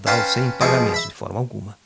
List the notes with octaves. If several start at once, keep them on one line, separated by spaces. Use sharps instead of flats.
C#4 B4 C5 F5 G5 A5
B2 F3 G#3 G#4 C#6 D6
E5 B5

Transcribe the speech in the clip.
tal sem pagamento de forma alguma.